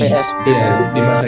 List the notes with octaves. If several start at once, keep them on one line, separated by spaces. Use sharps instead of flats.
G4
A#5 D6
D4
A5 C6
D4
A#5
A#3 F5 A5
D4
A#3 D5 F5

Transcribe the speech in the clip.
PSBB? ya di masa